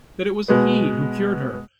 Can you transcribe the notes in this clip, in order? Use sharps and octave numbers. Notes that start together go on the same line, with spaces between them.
B2 G#3 B3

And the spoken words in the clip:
that it was he who cured her